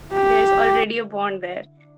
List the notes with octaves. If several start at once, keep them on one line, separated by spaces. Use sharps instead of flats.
G4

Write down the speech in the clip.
there is already a bond there